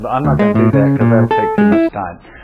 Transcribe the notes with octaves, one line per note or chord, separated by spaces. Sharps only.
D2
G#3
A2
C#3
A#2
A4
G#3
E4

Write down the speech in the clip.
But I'm not going to do that because that'll take too much time.